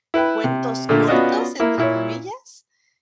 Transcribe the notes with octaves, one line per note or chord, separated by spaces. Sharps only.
E4 B4 G5 B5
C3
A#2 D3 A3
B3 C#4 F4 F#4 D5 D#5
A#3 E4
A#2 E4 C#5